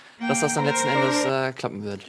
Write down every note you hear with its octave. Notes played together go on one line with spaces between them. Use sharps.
A#3 G5
A#4 C5 A#5
D4